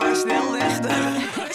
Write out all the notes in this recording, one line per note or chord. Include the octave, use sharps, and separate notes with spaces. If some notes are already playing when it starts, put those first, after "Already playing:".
D#3 F#4
D#3 C#4
A#2 D#3
C#3 C#4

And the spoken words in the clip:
maar snelweg. Er